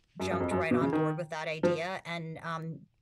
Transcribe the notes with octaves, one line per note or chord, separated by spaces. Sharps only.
F#2
F#2
F2
F#2
B2
C#3
D#3
F3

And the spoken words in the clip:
jumped right on board with that idea and um,